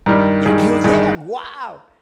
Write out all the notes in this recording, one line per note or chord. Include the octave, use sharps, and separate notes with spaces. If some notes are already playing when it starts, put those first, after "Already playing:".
G2 D#3 G3 A#4
G2 D#3 G3 G#4
G1 G2 D#3 G#4